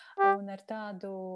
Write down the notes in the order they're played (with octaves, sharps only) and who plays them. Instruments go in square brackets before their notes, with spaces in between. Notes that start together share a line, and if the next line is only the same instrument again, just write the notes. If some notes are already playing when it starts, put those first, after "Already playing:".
[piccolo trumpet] G4